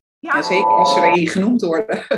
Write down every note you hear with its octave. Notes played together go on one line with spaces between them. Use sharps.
F#4
F3 E4 G4 B4
D4 C5
C#3 F3 G3 B3
D3 F3 A3
D4 D#4 C5 D#5